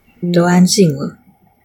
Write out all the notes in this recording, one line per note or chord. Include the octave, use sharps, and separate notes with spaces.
F3